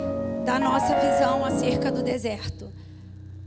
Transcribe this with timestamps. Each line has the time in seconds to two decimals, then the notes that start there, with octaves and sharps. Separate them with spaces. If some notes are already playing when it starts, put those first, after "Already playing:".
Already playing: F#1 F2 C#3 F#3 C#5 D#5
0.61 A#5
0.73 G#5
0.82 F#5
0.92 C#5 F5
1.49 F#2 D#3 G#3 B3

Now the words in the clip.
da nossa visão acerca do deserto.